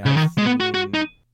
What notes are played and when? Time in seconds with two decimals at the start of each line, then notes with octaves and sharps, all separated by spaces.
0.05 C#3
0.17 D#3
0.38 G#3
0.46 B3
0.60 F#4
0.75 F#4
0.94 D#4